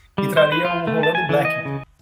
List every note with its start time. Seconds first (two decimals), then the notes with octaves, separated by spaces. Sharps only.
0.18 G3
0.37 C5
0.52 B4
0.65 F4
0.87 A3
1.03 A5
1.15 G#5
1.29 E3
1.45 D#5
1.65 C#3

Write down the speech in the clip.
e traria o Rolando Blackman